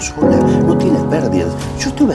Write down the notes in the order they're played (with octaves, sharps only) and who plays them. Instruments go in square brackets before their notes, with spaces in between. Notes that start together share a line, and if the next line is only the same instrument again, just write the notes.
[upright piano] F#2 C#3 E3 G#3 B3